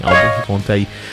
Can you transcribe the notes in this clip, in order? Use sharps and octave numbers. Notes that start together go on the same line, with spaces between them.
C#5 D#5 F5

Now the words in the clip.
Álbum que conta aí